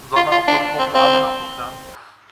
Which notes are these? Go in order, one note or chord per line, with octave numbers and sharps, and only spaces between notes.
F4
F4
D4
C4
C4